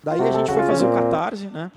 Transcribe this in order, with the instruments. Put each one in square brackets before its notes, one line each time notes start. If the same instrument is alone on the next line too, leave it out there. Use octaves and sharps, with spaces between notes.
[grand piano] F4
[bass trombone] C3 [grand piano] F#4
[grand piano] A4
[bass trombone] C#3 [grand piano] F#4
[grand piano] F4
C#4
[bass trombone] A#2 [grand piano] C4